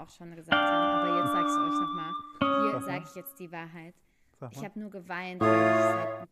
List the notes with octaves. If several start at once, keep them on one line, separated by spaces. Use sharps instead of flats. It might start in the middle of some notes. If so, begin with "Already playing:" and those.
D4 F5 G5 D6
C#4 D#6
A2 A3 F4 C#5 E5 F5 D#6